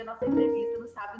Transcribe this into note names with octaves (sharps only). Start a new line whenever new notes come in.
B4
C#4
D#4
A#4